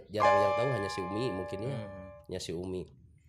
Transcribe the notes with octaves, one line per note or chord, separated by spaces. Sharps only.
D5 G#5 C6 D6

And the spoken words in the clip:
jarang yang tahu hanya si Umi mungkin ya Hmm. hanya si Umi